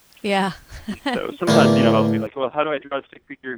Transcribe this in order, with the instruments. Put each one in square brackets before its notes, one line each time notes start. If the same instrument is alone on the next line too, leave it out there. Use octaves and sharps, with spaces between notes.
[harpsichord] E2 D3 A#3 [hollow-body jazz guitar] A2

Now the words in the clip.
Yeah. so sometimes, you know, I'll be like, well, how do I draw a stick figure